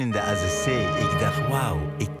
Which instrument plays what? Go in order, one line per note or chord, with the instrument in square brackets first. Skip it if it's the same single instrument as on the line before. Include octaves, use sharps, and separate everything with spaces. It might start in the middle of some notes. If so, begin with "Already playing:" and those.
[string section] D#2 D3 G#3 [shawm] D#5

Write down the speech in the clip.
in de AZC. Ik dacht, wauw, ik